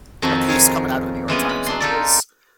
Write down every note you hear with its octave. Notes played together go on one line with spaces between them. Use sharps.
F2 D#3 F3 C4 F#4
G#4 A#4 C#5
E3 G#3 B3 C#4
B5
F#3 D4 C6
D#4 F4 G4 A4 A#4 D5